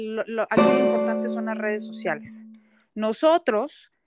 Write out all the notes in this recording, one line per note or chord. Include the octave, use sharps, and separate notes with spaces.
A3 F#4 C5 D5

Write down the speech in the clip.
aquí lo importante son las redes sociales. Nosotros,